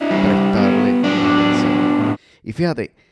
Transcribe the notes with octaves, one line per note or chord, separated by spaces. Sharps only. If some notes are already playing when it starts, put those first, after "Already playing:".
Already playing: D4 E4
G3
B3
F#3 D4
B3
A2